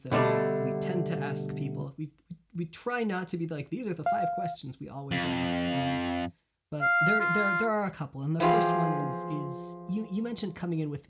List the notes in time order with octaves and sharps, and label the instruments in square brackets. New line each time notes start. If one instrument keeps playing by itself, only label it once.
[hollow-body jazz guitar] B2 D3 G3 A3 D4
[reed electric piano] F5
[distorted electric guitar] F2
[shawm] F5
F4
[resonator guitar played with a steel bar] E3 F3 F4 G4 G#4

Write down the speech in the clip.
that we we tend to ask people. We we, we try not to be like these are the five questions we always ask. Um, but there there there are a couple, and the first one is is you you mentioned coming in with